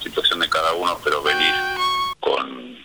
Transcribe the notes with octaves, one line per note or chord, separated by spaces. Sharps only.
F#4 G5
C#6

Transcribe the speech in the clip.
situación de cada uno, pero venís con,